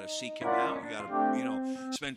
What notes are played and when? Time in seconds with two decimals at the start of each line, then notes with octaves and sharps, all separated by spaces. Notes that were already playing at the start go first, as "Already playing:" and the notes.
Already playing: D#4
0.41 C#4 E4 F4 A#4 D5 F#5
0.52 E4
0.64 D#4
0.76 C#4
0.83 D4
1.00 F4
1.08 A3 C4 D4 G4
1.76 C4